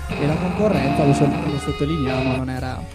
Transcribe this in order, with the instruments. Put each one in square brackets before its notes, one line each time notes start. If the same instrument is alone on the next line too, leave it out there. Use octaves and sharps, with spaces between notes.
[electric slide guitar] F3 G3 A4
D3 F3 A3 D4 F4 F5
D3 E3 F3
G#4
G4 G#4 E5